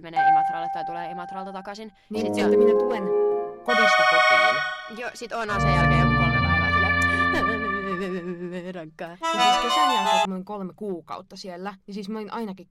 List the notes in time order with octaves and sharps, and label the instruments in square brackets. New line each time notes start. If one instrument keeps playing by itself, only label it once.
[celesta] G5 G6
[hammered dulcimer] G#2
A#2
C5
G#4
D5
B5
F4
[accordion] D#5 F#5 C#6
[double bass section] B1 D3 A#3 [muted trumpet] D5
[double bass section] F2
[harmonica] E4
B3 E4 F#5
D5
F#5 C6
A5
G#4 E5 A5